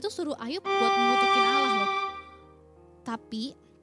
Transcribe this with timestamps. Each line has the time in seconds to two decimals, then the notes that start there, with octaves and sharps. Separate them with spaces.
0.67 G4 D6